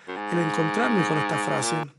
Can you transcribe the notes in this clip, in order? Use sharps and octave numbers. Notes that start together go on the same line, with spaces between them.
F#2
G#2
A#2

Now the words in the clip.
el encontrarme con esta frase